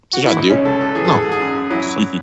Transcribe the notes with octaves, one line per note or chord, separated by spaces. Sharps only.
F#4
E4
D#4
C#2 C#4
C#2 A4
F#2 A4
E3 G#4
A4
E3 G#4
G#2 A4
G#4
F#2
F#2
F#3 E4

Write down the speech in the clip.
Você já só, deu? Não. Só,